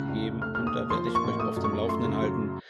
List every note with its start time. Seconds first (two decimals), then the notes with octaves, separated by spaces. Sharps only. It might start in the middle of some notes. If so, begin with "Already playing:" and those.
Already playing: C#2 C#3 F#6
0.09 F1
0.26 F1
0.42 A3 F6
0.55 D#2 F6
0.67 D#6
0.74 D#2
0.90 F3 C6
1.07 A#3
1.15 C#6
1.24 A1
1.40 A3 D#6
1.57 F#2
1.64 C#6
1.73 F#2
1.88 A3 C6
2.05 C#3
2.22 F#3